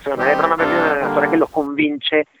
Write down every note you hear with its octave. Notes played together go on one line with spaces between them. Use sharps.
D#3 G3 C4 D#4 G4
C3 G3 D4 F4 A4
D3 G3 A#3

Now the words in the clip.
secondo me Lebron avrebbe un allenatore che lo convince